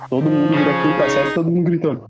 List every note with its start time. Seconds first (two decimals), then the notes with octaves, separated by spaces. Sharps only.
0.22 F3
0.54 C#3 C#4
1.00 D#4 G#4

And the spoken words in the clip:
Todo mundo vira quinta série, todo mundo gritando.